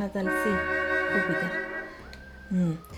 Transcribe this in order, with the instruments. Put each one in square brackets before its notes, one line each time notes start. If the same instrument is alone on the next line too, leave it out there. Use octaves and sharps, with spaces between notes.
[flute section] D#4 F#4 C#5